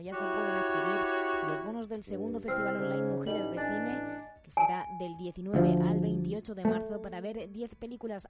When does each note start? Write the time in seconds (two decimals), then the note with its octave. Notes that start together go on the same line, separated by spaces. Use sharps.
0.13 E4 F#4 G4 C#5
2.07 G2
2.48 C2 C4 E6 F6 C7
2.79 G#2 C#3
3.27 A1 G3 D#4 D#5 F#7
3.57 D4 D#5 G#5 A6
4.57 G#5
5.54 D2 F3
6.65 A3